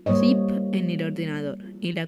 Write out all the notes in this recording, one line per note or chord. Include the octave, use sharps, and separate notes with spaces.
G3 A#3 C5 C#5 D#5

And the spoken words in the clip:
zip en el ordenador y la